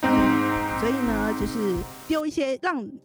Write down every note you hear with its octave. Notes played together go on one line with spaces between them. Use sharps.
G#2 C4 D#4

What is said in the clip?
嗯，所以呢，就是丢一些让